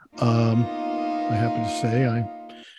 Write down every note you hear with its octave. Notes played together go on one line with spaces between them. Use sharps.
A#3 B3 D#4 F4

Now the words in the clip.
Um, I'm happy to say I